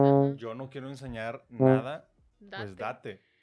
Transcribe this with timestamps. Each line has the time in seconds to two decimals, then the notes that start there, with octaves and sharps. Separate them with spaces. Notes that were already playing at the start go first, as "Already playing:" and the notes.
Already playing: C#3
1.60 C3